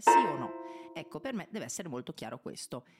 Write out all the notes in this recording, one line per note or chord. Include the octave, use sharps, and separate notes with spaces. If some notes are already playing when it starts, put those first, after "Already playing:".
E4 F4 C5 A#5